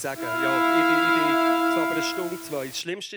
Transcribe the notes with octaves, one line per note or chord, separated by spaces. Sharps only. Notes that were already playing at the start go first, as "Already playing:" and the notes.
E4 F5